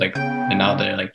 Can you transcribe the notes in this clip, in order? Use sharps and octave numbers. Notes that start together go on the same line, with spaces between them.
C#3 B3 G5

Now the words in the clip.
like now they like